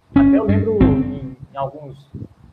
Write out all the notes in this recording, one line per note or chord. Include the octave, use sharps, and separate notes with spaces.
G1 C#4
G2
G1 C4